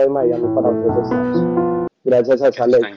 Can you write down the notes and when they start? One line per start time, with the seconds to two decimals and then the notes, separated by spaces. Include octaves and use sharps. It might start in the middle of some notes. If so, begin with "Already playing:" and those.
0.20 E3
0.43 A2
0.66 A3
0.89 B1
1.11 B3
1.34 F3
1.57 F4